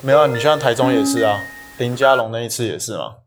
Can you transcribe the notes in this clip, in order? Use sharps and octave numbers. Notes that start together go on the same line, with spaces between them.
A#4
A6
C#4
A#6
F6